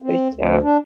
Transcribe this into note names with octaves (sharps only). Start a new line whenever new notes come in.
C4
D2
D4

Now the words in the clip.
То есть э,